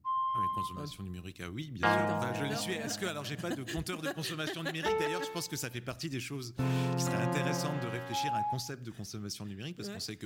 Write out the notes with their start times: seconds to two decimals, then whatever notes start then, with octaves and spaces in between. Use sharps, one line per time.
0.04 C6
1.83 G#2 A#3
4.86 A4
6.59 E2 C3 F3 G#3 A4
7.05 F#2 C#4
8.11 G#5